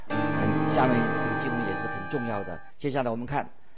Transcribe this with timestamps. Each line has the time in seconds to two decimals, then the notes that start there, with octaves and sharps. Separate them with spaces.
0.10 A2 C3 D#3 D4 D5 G5 G#5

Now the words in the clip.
很下面这个经文也是很重要的。接下来我们看。